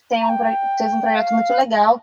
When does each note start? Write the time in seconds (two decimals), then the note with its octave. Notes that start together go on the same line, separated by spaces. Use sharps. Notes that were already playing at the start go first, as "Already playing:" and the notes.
0.21 A#5
0.29 G5
1.16 F5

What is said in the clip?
tem um, teve um projeto muito legal